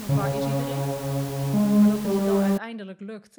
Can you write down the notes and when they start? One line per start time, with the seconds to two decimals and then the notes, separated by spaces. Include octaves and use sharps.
0.09 C#3
1.53 G#3
2.05 G3